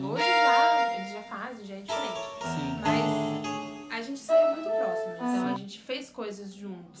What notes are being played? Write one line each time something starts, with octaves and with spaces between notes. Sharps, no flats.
A#4 F5
E4 A4 A#4 A5 D6
C#5
E2 A#4
A2 D3 D#3 A3 D4 G#4
G#4 C#5
E5
A4
B3